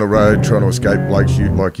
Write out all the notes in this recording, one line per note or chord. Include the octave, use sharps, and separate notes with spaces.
F#1 A2 G#3 C4
B2 D3 F#3 G3
B2
C#3 F#3
E2 C3 E3
E1 G2 B2 D4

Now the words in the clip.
the road trying to escape blokes you, like